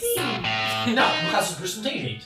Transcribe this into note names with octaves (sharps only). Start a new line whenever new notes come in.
B1
A2
D#4 D#5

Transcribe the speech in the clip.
Sim. Não, no caso dos bruxos não tem jeito.